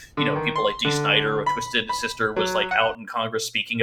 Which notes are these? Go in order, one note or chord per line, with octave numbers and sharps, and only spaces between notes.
D3
D#3
C6
D3
B5
B5
F#3
F#5